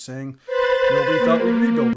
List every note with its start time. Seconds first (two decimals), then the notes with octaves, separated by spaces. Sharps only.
0.46 B4 C5 B5 F#6 A6
1.18 A#3